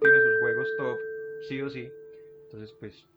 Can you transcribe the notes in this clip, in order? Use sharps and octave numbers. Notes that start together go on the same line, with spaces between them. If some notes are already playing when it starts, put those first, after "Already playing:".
A4 G6